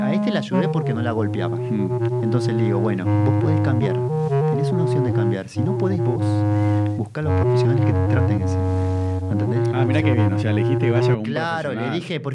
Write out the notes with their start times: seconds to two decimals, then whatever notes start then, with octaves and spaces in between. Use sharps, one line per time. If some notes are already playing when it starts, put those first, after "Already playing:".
Already playing: G#3
0.52 F#3
0.62 D#3
0.73 D#3
0.83 C#3
0.95 G#2
1.15 G#2
1.36 A#2
1.57 B2
1.77 B2
1.88 B2
1.99 A#2
2.10 B2
2.21 A#2
3.04 G#2
3.41 A#2
3.46 G#2
3.80 C#3
3.87 B2
4.09 D#3
4.29 C#3
4.41 D#3
4.54 C#3
4.72 B2
5.08 G#2
5.13 A#2
5.56 G#2
5.66 B2
5.76 A#2
5.89 G#2
5.97 A#2
6.18 G#2
7.23 F#2
7.43 B2
7.65 A#2
7.78 G#2
7.92 F#2
8.07 G#2
8.17 F#2
8.28 G#2
8.39 F#2
9.20 F#2
9.32 G#2
9.47 B2
9.53 A#2
9.74 A#2
9.88 G#2
10.02 G#2
10.15 G#2
10.30 G#2
10.44 G#2
10.58 A#2
10.79 A#2
10.94 A#2
11.00 B2